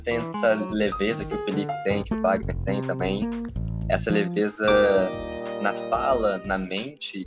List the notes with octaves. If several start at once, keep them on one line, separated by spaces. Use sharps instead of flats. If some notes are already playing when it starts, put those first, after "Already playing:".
E3
G#3
F#3
D#6
D#3
G#4
D3
F5
A1
A3
F1
C3
A#3
A1
F3
A#2 G3 D#4 G4 A#4 D#5 D6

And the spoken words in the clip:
tem essa leveza que o Felipe tem, que o Wagner tem também, essa leveza na fala, na mente,